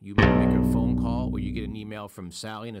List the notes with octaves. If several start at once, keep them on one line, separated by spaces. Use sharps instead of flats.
B1 G2